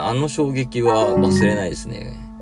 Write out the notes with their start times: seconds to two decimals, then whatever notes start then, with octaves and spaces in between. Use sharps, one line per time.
0.86 G5 A5 A#5 C#6 E6
1.02 F#4 D5
1.16 F#2 C#3 G3
1.36 A#5 A#6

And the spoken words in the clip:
あの衝撃は忘れないですね。